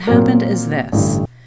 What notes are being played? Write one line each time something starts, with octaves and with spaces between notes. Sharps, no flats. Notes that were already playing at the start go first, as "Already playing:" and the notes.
A#2 F#3 C4 F#4 A#4
A1 G2 D3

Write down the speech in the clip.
happened is this